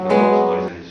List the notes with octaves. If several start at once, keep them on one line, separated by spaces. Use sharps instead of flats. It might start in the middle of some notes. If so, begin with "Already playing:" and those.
Already playing: F#3
G#3 B3